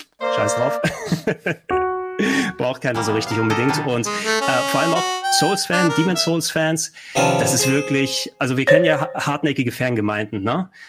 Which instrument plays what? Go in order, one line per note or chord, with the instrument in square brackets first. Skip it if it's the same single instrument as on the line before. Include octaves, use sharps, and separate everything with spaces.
[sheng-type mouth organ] A#3 [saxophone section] C5 [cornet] D5
[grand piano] F#4
[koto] E3 G3 A#3
B3
A#4 F5
G4 A4 A#4 D#5
B2 D3 D#3 G3 D4
[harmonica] G#3
A3
C#4
F#4
G5
D4
A#4
E5
[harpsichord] C3 D#3 F3 B3 C#4 D4
G#4 C5
[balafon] C5 C#5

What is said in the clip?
scheiß drauf. Braucht keiner so richtig unbedingt. Und äh, vor allem auch Souls-Fan, Demon Souls-Fans, das ist wirklich, also wir kennen ja ha- hartnäckige Fangemeinden, ne?